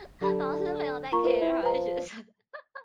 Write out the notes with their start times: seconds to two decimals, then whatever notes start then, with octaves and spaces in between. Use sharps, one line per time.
0.21 D3 F#3 G4 B5
1.12 A#3 F4 A#5 C#6
1.24 F4 B4 C5
1.41 E4
1.63 F3 B4 A#5